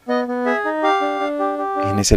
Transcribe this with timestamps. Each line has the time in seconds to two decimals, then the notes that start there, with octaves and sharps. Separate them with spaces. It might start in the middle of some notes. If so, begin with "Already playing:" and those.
0.08 B3 D#5
0.28 B3
0.45 G#4 E5
0.65 D#4
0.83 G4 F5
1.01 D4
1.20 D4
1.39 G4
1.58 G4
1.76 D4